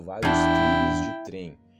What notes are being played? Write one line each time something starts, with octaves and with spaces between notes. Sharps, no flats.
E2 D4 E4 G5